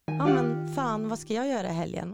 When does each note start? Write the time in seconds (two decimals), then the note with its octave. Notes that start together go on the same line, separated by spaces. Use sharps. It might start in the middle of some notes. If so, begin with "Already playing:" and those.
0.08 D#3 G#5
0.25 F4 G4 F#5